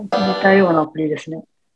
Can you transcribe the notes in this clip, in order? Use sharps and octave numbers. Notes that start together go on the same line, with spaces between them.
G3 B3 D4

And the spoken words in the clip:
似たようなアプリですね。